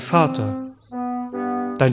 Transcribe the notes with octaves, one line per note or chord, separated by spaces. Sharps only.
C4
B3
G2 B3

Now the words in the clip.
Vater, dein